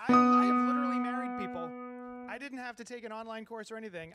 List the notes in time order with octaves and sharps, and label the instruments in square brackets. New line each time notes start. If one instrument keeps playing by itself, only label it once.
[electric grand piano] B3 D#6